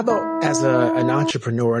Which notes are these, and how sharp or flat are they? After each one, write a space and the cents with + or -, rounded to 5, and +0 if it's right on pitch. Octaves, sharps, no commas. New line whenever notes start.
E4 -20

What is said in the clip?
about as a, an entrepreneur,